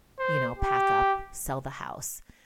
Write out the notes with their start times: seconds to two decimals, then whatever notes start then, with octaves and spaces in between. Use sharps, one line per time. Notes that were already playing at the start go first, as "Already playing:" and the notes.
0.19 C5
0.58 G4